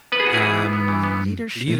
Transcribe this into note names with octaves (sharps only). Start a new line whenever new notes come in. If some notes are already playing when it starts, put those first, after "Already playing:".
B3 B4
G#4
B3 F#4
E4 G#4
E3
B3
B3
E3
B3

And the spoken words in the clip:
Um, leadership.